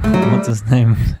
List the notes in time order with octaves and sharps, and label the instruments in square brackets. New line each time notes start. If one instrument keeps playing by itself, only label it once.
[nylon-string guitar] A3
F#3
G3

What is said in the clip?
what's his name?